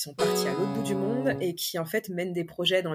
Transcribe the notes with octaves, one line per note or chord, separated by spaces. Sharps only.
F#3 B3 E4 G#4
C#3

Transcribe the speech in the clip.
sont partis à l'autre bout du monde et qui en fait mènent des projets dans